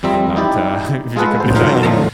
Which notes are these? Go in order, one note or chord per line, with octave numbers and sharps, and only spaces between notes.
F2 G3 C4 E5 A#5
D#4 E4 G4 D5
G#3 F4 G#4 A4 B4 F#5
C5
F3 F#3 D#4 F4 A#4
F2 A2 D3 F3 A3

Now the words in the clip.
от э, Великобритании.